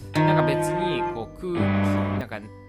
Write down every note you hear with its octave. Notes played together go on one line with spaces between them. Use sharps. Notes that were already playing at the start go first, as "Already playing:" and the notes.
D#3 F3
G2 F#3 A3